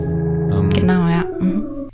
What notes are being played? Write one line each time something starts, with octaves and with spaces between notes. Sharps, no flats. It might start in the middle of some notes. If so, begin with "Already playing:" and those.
Already playing: E2 C#3 E3 G#4
F4
F#4
E4
C#4
D4
C#4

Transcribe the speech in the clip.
Ähm, genau, ja. Mhm.